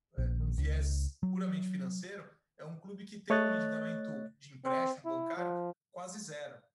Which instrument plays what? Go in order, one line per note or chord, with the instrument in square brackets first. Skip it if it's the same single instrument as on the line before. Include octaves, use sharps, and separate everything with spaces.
[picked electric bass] A#1
C#2
F#3
[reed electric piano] A3 C#5 D#5 F#6 A6
[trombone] C4
E4
F3